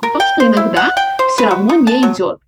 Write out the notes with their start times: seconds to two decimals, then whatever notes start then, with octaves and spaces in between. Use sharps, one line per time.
0.03 A#4
0.20 G5
0.40 C5
0.57 E4
0.77 F#5
0.97 G5
1.19 C5
1.38 B4
1.51 F#4
1.69 D#4
1.87 A5
2.03 F#3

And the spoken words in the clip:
В том, что иногда все равно не идет.